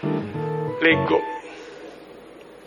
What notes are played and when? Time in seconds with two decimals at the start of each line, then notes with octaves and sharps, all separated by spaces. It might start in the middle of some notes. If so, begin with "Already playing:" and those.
0.03 D#3 G3 A3 A#3 D4 E4
0.22 G#2
0.34 A#2 D#3 A4
0.68 B4
0.91 F#2 C#3 A#3 E4 C#5 A5
1.10 A5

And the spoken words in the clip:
Leggo.